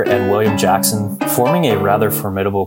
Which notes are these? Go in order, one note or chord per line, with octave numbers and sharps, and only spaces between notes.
B3 D#4 F#4
C#2 G3 C#4 A5
D2 D4 D#4 G#5
D5 G5 A5 B5
D2 A2 D3 A#4 F#5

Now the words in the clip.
and William Jackson forming a rather formidable